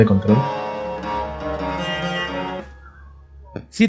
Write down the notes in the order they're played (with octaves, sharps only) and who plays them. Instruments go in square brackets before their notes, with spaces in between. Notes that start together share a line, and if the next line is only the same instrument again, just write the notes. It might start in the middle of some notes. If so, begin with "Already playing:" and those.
Already playing: [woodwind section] A3
F#3
[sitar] G#2 [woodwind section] D3
[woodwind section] A3
D3
D3
[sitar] G#2 [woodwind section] A3
[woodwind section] D#3
[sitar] G2 [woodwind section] D#3
[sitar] F#2 [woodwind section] D#3
[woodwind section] D#3 [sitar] F3
[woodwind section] D#3
[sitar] F3
[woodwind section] A3
[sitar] F#2
[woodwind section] F#3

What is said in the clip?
de control. Sí,